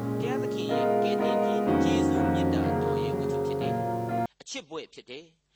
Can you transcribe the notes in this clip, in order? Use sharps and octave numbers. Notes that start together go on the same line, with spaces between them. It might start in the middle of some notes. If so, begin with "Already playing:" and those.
Already playing: A#2 G#3 C#4
A#2 G#3 C#4
G#3 B3 F4 A#4 D#5
G#3 B3 F4 A#4 D#5
F2 D#3 A#3 C#4 F#4
F2 D#3 A#3 C#4 F#4
C#3 F#3 A#3
C#3 F#3 A#3
A#2 F#3 A#3 F4
A#3 F4